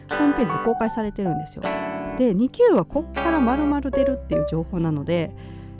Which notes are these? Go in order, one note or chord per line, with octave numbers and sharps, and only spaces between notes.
D3 G3 B3 F#6
C#6
F#5
G5
A5
F#5
F#2 D3 A3 E4 D5
C#2 C#3 G3 C#4 G4
C#5
D5